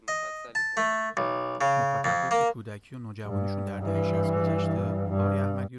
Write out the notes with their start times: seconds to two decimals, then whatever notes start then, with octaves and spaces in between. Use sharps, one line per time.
0.08 D#5
0.55 A5
0.77 A3
1.17 B1
1.61 C#3
2.04 F2
2.31 A#3
3.26 G2
3.81 G2 E3
5.09 G2